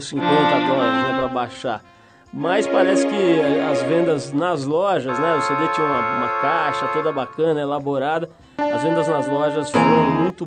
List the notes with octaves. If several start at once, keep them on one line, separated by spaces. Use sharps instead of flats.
F3 D4
C4
C#4 F4 G#4 A#4 C#5 D#5
F4 A4 C5 C#5 C#6 D#6
D4 A5
D#2 E3 C4 G#4 G#5 A#5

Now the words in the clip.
50 dólares, né, para baixar. Mas parece que a- as vendas nas lojas, né? O CD tinha uma, uma caixa toda bacana, elaborada. As vendas nas lojas foram muito